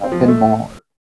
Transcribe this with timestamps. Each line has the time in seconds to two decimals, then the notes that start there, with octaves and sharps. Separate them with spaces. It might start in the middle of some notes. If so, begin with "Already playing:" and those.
0.04 C4
0.12 F3
0.20 G#3
0.28 A3